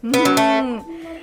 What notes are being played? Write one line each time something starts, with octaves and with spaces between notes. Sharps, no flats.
B3
F#3
A3